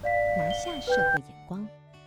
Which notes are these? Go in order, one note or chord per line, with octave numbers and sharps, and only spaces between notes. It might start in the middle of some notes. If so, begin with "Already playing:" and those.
D5 F5 B6
G7
B4 G5 G6